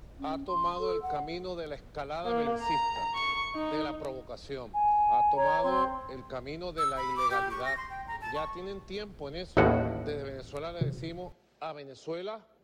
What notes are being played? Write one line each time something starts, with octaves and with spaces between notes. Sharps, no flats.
C#4
C6
A4
F#5
A#3
A#5
C#6
D#4
G#5
C#5 A#5
C4 C6
E6
B5
D6
G4
C#6
A#6
C6
G5
A#5
A5
C#6
A1 D#2 A2 F#4 F#5